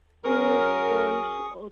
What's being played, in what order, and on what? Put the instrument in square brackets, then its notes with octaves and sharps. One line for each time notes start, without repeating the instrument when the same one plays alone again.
[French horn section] F#3 C#4 [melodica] G#4 C#6 D#6 [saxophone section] A#4